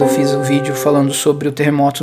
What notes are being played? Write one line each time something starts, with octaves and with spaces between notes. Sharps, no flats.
C4 C#4 G4 B4 C5 G5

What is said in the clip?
eu fiz o vídeo falando sobre o terremoto